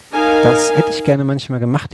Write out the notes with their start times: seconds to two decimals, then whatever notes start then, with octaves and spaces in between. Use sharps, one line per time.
0.13 D#4 A#4 F5 G#5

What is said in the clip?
das hätte ich gerne manchmal gemacht.